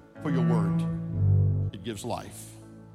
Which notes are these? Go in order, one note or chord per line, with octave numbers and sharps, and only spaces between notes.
E3
G1